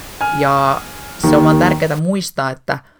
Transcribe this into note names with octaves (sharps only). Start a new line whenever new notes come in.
G#5 F6
D#2 D#3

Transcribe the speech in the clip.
ja se on vaan tärkeää muistaa, että